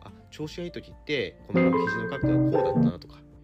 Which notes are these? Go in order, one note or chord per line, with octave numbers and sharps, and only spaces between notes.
F3 C4 F#4 C5 D#6 C7
G#4 A4 B5 C6
G6
A1 C3 D#4 D5
G4 G#4 B4 C5 G5 A5
C#3 E3 A#3